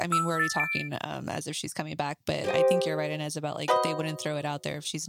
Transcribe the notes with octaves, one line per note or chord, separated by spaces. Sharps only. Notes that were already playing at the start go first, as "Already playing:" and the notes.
E6
A6
D7
G4 C5 D#5
F#4 B4 C5 D#5